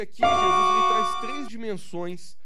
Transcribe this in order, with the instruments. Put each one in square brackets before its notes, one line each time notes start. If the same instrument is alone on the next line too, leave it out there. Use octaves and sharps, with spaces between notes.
[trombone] F#4 [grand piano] F5 [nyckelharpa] D6